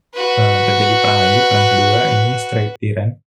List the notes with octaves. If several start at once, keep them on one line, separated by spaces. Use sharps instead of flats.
F#4 B4